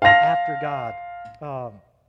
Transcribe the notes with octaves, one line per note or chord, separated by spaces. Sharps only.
F5 A5 C6 A#6 F7